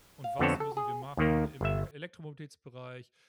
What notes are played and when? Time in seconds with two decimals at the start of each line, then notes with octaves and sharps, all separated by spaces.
0.24 F5
0.39 F2 D3 B3 C4 A4 C#5
0.60 A4
0.77 G#4
1.17 D#2 D#3 A#3
1.61 G1 E5